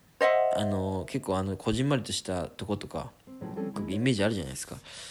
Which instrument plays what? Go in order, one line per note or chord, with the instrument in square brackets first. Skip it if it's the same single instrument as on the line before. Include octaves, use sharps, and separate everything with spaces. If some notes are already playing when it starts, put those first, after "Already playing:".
[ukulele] C5 D#5 E5 F#5
[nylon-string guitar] C4
E2 A2 C#3 F3 F#3
F3 G3 C4 C#4 A4
G#3 E4
F4 C#5